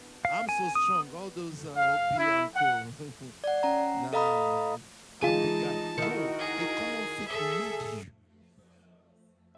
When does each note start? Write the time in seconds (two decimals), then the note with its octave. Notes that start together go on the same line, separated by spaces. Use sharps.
0.25 F5
0.49 G#5
0.75 D#6
1.76 F5
2.18 E4
2.56 F#5
3.44 D5 F#5
3.63 C#4 F#5 A#5
4.13 A4 D#5 F5 A#5 B5 D#6
5.21 E3 G#3 D#4 F4 G#4 A5 D#7
5.98 D#3 E4 F#4 A#4 C#7
6.39 G#4
7.27 G#4 A4 E5